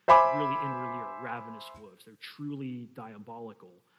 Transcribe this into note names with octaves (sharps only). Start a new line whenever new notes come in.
C5 E5 G#5 B5 D6